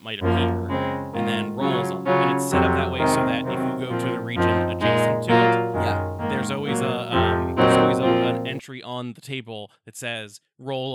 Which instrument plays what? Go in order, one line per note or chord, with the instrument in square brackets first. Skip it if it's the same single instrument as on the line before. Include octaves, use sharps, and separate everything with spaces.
[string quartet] F#2 F3 A#3
C#3 G#3 C4
G#2 D#3 A#3 F4
C#3 F#3 C#4 F4
C#3 F#3 C#4 F4
F2 C3 F#3
C3 D#3 G#3 C4
C3 D#3 F#3 C4
A#2 F3 C4 F4
F#2 F3 C4 D#4
A#2 G#3 D#4
A#2 F#3 A#3 F4
F#2 D#3 G#3
G#2 D#3 A#3
A#2 F#3 A#3
F2 C3 F3
A#2 F#3 C4 D#4
A#2 F3 C4 F4